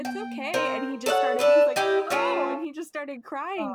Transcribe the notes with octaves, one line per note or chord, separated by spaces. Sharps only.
G5
C4 A#4
A4 C#5 E5 F#5
D4 A4 B4
E4 G4 D#5
A3 C#4 F4